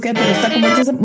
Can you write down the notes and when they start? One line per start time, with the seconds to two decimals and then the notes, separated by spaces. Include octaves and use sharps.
0.15 D#3 F3 A4
0.33 D#4 F#4 G4
0.50 D#4
0.63 A2 E4 D5